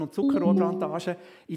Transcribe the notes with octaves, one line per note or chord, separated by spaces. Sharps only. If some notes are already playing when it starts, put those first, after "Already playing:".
C#4
D4
G3
F#4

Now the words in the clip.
und Zuckerrohrplantagen, in